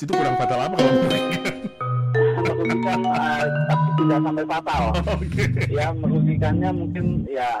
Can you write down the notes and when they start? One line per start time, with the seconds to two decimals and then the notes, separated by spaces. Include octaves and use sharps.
0.13 F#4
0.79 C4
1.10 D#5
1.81 B2
2.15 A4
2.38 F#2
2.65 A#3
2.83 A#5
3.04 F#5
3.26 G6
3.42 D3
3.55 D#3
3.73 B5
3.98 D#4
4.74 D2 F3
5.31 G1 B2
6.05 D#3 G#3 A#3 B3
6.33 C2 G#2
6.50 G1 F3 D4
6.99 A1 D2 G#3 A3